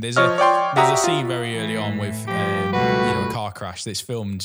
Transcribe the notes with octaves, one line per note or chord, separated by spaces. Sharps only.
F3 C#5 D#5 F6
C#5 D5 G5 C6
F#4 G4 E5 F#5 A#5 D#6
F4
A2 E3 A3
F3 G4
C#2 B2 G3 A3 F#4 B4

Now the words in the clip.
There's a there's a scene very early on with um you know a car crash that's filmed